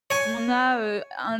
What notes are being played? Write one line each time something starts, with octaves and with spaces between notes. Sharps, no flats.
C#5 G#5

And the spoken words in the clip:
On a un